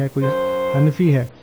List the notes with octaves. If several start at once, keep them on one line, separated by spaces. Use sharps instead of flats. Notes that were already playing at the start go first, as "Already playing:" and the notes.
F#2 C5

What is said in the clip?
ہے کوئی حنفی ہے